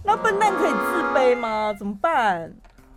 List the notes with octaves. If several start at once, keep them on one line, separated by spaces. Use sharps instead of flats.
F3 F#3 G#3 A#3
A#3 B3 C#4 F4 G#4
F5